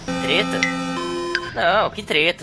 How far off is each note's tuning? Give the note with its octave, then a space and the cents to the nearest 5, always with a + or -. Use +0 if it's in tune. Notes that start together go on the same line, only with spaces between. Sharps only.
F3 +0 C4 +20 C5 -40
F4 +0 C6 -40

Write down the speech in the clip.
Treta? Não, que treta.